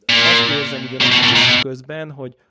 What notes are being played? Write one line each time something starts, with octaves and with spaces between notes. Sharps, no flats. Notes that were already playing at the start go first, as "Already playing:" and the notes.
A#2
B2
B2
A#2
B2